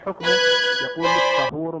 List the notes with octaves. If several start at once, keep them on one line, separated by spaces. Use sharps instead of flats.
B4 F#6 G#6
C5 D5 G#5 B5